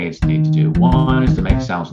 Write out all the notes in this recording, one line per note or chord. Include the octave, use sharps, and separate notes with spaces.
D#3
F3
D#3
D#3
D#3
D3
C3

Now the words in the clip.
aids need to do. One is to make sounds